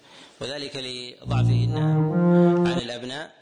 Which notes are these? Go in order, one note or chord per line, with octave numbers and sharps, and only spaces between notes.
A#1
D#3
F3